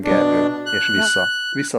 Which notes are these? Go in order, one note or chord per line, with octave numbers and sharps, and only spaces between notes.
B2 D4
F#6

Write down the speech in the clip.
Gergő, és vissza. Ja. Vissza